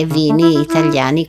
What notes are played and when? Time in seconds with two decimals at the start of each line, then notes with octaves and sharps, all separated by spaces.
0.10 C#3
0.29 A3
0.42 E4
0.55 E4
0.68 E4